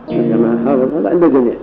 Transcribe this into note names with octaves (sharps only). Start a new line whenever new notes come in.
D3 F3 A#3 D#4